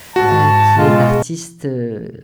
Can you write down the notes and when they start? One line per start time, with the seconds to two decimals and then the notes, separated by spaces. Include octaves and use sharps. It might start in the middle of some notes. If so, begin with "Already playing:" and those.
0.16 G#2 F#4 A5
0.78 B2 G#3 F4